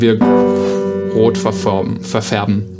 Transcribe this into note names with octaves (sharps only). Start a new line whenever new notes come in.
G3 B3 B4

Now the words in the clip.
wieder rot verfärben, verfärben